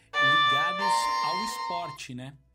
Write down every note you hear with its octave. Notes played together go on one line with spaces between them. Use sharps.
D5
A#5 C6